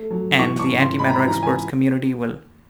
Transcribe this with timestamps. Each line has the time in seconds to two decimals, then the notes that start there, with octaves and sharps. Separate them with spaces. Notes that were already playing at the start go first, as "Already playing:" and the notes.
Already playing: A3
0.10 F#3
0.39 E3 C#6
0.59 C#6
0.69 C#3
0.79 C6
0.99 G#3 B5
1.09 A#5
1.13 B5
1.27 E3 A#5
1.43 G#5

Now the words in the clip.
and the antimatter experts community will